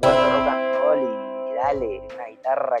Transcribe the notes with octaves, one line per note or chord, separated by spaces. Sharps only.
C4 E4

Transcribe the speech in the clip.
buen rock and roll y dale, una guitarra